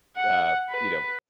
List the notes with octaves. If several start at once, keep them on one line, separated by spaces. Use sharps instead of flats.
F#5
B4